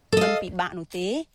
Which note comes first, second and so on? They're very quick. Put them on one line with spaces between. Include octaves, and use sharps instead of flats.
A4 D#5 F5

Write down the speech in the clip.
មិនពិបាកនោះទេ